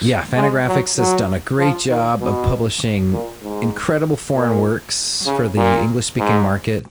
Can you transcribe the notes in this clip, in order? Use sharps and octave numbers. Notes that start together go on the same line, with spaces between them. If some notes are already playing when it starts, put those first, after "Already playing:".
G#3
F#3
F#3
F3
D#3
B2
A#2
G#2
A#2
C#3
A#2
G#2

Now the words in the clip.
Yeah, Fantagraphics has done a great job of publishing incredible foreign works for the English speaking market.